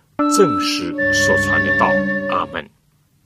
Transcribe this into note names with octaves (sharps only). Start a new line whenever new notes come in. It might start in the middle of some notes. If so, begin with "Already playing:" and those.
D4 E6
C#2 G2 C#5 A6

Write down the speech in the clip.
证实所传的道。阿门。